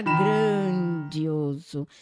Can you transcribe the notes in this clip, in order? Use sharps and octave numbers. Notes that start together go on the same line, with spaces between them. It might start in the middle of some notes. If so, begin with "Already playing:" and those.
D#3 B5 E7